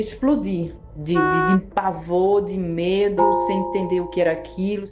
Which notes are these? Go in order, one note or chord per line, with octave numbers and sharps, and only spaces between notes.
F#4
F4 C5 G#5 A#5 B5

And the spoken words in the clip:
explodir, de, de, de pavor, de medo, sem entender o que era aquilo.